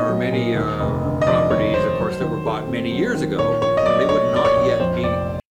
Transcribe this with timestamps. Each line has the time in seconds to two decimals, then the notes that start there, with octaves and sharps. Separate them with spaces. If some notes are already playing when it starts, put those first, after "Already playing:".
Already playing: A#2 B3 D#4 D#5
0.09 F#3
0.32 A#2
0.56 D#2
0.80 F1
1.03 D3
1.21 D#5
1.26 F3 D5
1.50 D#2 C#5
1.73 F1 C5
1.98 F#3
2.21 D#3
2.45 A3
2.67 C4
2.91 F#3
3.15 D#3
3.39 A#2 C#5
3.62 A#1 C#5
3.77 D#5
3.85 F#3 D5
4.09 A3 C#5
4.33 A#2 D5
4.45 C#5
4.56 A#1
4.80 F2 C5
5.03 F1 D5